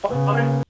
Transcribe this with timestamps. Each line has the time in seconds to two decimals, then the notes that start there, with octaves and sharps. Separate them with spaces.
0.10 C#3 B3
0.32 A#3